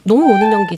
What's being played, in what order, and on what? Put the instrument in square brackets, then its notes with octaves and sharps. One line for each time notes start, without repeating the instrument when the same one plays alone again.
[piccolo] G5
A5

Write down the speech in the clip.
너무 우는 연기